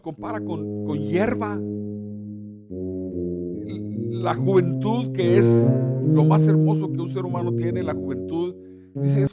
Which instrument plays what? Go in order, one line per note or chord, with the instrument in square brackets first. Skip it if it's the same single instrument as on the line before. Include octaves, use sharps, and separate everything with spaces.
[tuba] G#2
F#2
F2
G#2
A#2
C3
A#2
C3
D#3
C3
A#2
F#2
C#3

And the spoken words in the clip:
compara con, con hierba. La juventud, que es lo más hermoso que un ser humano tiene, la juventud, dice, es